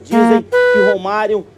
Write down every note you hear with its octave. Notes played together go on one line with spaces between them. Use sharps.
A#3
B4